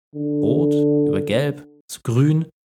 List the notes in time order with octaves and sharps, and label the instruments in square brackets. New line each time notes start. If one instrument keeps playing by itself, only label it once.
[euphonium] D3